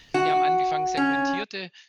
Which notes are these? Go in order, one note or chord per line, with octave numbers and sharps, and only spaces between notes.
F#4
C#4